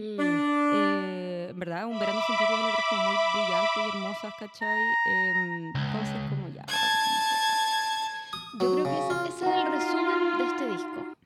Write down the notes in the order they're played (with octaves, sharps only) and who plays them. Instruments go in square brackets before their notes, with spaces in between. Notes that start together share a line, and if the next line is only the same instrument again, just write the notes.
[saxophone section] D4
[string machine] E5 B5 D6
[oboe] A#5
[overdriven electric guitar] C#2
[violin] A5 G#6
[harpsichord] D#6
F#3
C#3
F4
[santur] D#4 F#4 [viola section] F4